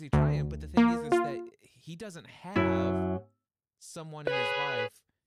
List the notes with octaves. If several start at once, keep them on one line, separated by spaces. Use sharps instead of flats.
D2
A#3
F4
F#2 F#3 E4
G#4 B4 C#5